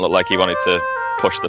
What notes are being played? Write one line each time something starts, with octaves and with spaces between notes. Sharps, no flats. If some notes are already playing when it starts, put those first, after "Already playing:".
A#4
D5
C5
C5
A#4
G4